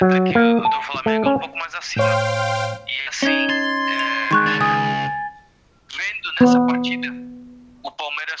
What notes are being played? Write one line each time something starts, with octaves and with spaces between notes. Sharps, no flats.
F#3
A#3
A5
A3
C#4
A2 C5 C#5 F5 G5
C#4 D#4 G#6 G7
C6 A6
F7
D#3 G#3 C6 C#6 F#6
D3 A6
C#2 G#5 D#6
B3